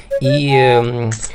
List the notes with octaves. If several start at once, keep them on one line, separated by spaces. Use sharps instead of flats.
C#5
C#5
D5
G#5